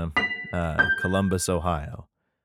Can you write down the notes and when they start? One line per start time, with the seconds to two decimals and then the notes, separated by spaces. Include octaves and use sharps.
0.17 B6 F7
0.79 G6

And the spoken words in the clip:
a uh, Columbus, Ohio.